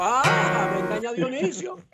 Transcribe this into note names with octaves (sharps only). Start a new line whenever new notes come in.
D#3 F3 F#3 A#3